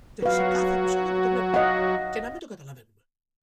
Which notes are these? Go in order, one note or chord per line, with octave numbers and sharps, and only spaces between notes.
F#3 F#4 B4 F5
D#5 F5 F#5